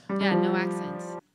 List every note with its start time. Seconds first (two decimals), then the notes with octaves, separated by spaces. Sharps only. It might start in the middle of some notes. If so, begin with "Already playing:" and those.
0.09 G3
0.21 G3
0.31 F3